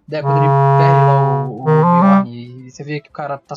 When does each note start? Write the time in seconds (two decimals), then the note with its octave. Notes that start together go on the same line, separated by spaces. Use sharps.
0.18 C#3
1.66 D#3
1.84 F3
2.02 G3